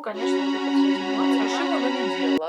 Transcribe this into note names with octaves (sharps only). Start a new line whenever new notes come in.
C#4 F#4 A#5 B5